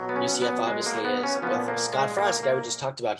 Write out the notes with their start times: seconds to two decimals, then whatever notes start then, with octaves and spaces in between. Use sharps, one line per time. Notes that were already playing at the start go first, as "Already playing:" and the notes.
Already playing: B2 F#3
0.09 B3
0.16 C#4
0.42 B3
0.67 G#3
0.86 A#3
1.05 B3
1.23 C#4
1.42 A#2 F3 B3
1.68 A#3
1.93 G#3
2.19 A#3
2.43 A#3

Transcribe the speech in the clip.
UCF obviously is with Scott Frost, the guy we just talked about.